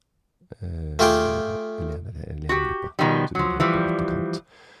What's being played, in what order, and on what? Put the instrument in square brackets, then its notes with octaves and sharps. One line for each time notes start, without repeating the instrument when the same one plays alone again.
[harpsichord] A3 F4 G4 G#4 G5
[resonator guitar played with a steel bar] F#4 G4
B2 D#3 F3 G3
F3 F#3
E3 F3 G3